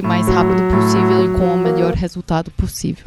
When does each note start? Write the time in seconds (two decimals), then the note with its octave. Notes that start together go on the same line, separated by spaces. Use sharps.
0.04 A2
0.27 F#3
0.50 F#3
0.73 A2
0.96 F#3
1.18 F#3
1.41 F#3
1.64 A#3